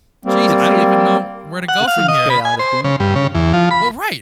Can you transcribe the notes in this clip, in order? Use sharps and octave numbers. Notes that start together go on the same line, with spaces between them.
G3 A#3 C4
F#5
F5
D#5
B5
G#5
C5
C#3
G2
C#3
E2
F3
B5